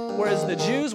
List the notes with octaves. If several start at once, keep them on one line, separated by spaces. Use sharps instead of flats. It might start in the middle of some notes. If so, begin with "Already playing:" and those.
Already playing: A#3
G2
D#3 G#3
G2
D#3 G#3